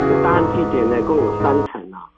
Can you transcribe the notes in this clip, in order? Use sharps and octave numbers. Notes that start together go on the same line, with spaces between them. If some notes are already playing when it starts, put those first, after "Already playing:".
Already playing: E2 C#3 E3 F#4 G#4
E2 G#4
G#2 A4
G#2
E3
E3
G#2 G#4
G#2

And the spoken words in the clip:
大汉据点呢，共有三层啊。